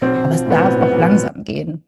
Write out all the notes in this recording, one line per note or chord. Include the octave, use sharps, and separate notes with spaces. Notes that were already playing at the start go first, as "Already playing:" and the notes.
B1 C4
B1
F3
A2 B3
B1 C4
A2 B3
B1
B3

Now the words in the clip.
Aber es darf auch langsam gehen.